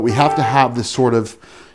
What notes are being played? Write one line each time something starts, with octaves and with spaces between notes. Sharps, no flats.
G4
A4 G5